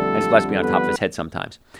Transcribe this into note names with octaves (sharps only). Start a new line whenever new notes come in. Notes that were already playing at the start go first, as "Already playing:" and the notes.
Already playing: F2 D3 G3 A3 A4
B3 B4